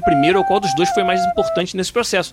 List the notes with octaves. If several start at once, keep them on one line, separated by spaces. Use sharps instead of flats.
F5
G5
G5
G5
F5
E5